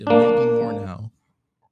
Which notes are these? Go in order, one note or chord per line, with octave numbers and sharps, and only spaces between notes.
A#3 D4